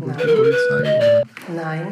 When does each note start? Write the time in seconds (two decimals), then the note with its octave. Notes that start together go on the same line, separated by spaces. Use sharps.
0.18 B4
0.27 A#4
0.35 A4
0.43 A#4
0.51 B4
0.83 D#5
1.00 D5